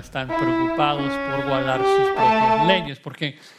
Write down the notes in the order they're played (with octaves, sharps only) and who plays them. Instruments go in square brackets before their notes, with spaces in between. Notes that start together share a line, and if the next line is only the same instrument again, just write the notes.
[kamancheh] E4
C#4
G4
A3 A5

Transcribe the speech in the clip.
Están preocupados por guardar sus propias leyes, porque